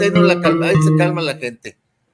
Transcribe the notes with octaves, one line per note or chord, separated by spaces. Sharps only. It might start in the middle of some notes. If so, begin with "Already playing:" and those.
Already playing: F3
F3
E3
D#3